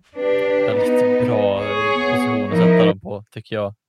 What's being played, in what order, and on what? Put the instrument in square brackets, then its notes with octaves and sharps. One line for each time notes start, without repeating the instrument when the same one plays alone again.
[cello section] D4 G4 [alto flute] B4
[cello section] B3 D#4
G#4 C#5
[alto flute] B3
[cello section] F3 D#4 E4 [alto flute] A#4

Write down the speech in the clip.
väldigt bra eh, position att sätta dem på, tycker jag.